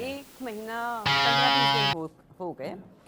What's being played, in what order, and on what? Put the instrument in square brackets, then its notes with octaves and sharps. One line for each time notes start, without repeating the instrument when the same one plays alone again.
[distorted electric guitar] C#3